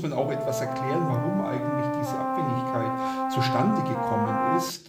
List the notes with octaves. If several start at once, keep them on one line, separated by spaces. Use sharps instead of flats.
A3
C4
D4
D4
C4
A#3
C4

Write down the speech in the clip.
man auch etwas erklären, warum eigentlich diese Abhängigkeit zustande gekommen ist